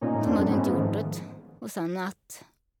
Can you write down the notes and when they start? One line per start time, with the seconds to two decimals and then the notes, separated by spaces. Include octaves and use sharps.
0.01 A#2 C#4 D#4
0.14 A2
0.26 F2 C4 D4
0.39 F#2
0.50 G#2 B3 C#4
0.63 A3 B3
0.75 D#3 F3